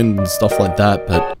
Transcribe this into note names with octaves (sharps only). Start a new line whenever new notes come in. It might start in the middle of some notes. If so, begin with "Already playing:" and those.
Already playing: D#5
D5
F#4 A#4 D#5 G5
G#4 C#5 F#5 A5